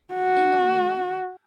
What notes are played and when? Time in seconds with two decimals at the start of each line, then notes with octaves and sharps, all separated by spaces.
0.14 F#4